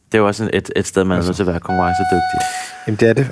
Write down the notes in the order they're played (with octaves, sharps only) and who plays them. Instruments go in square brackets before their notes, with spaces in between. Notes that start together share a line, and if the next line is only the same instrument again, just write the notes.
[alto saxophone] F#5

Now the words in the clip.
Det er jo også et, et sted, man altså, er nødt til at være konkurrencedygtig. Jamen det er det.